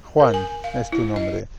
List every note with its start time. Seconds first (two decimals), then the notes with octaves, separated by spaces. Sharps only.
0.20 A#4
0.34 G#5
0.64 F5
0.92 E4
1.16 D#5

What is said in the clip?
Juan es tu nombre?